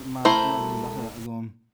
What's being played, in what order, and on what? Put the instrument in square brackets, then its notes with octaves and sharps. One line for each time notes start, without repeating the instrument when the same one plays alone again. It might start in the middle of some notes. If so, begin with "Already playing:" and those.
[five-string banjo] A3 E4 A#4 C5